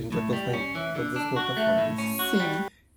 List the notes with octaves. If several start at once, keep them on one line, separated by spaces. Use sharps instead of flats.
A2
G3
C#4
E3
D3
D4
F#4
A3
A2
C#4
F#4
G3